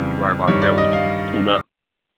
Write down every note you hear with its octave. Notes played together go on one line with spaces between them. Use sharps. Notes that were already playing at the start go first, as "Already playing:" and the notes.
Already playing: F2 C#3 E3 G3
G2 D#3 G3 C#5
D5
D#5
F5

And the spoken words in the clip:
So you right about that. We do need to tune up.